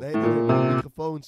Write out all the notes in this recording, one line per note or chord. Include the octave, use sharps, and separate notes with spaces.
A2
A#2
C3